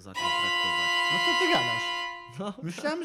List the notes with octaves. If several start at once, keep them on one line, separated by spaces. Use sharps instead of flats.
F4 B5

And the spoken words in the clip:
zakontraktować. No co ty gadasz? No, Myślałem,